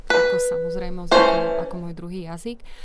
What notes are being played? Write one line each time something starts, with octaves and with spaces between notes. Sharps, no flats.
B4
E3 A3 C#4 C5